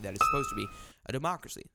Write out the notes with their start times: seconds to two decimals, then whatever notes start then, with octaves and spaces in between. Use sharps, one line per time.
0.21 D#6 E6